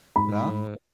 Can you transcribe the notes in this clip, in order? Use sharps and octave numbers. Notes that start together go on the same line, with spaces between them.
G#2 B5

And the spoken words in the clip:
Ta? że